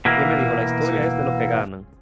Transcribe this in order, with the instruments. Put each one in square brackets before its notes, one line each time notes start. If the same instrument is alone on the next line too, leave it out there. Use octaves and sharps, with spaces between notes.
[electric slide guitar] B2 E3 A#3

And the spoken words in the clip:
Y él me dijo, la historia es de los que ganan.